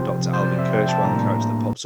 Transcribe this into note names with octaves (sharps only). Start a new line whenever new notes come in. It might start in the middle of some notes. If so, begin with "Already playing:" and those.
Already playing: C3 F3 C4 C5
C5
D5
E5
G5
A5
A2 G3 A#3 D4 A#5